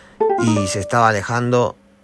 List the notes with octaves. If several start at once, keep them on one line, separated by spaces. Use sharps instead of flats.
A4
G4
F4
D#4
D5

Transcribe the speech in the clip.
y se estaba alejando